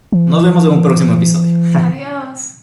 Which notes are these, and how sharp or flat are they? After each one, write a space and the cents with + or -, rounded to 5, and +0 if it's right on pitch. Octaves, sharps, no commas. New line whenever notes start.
F3 -45